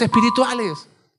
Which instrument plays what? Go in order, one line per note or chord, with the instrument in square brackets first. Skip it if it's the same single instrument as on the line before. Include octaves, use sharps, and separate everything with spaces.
[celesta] B5 C6 D6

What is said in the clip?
espirituales.